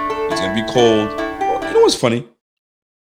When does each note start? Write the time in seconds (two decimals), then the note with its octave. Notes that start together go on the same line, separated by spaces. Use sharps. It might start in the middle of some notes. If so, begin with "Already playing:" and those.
Already playing: A3 D4
0.10 A4
0.31 A2 E4
0.75 A3 D4
1.18 A2 E4
1.41 G4
1.62 G3 D4 E4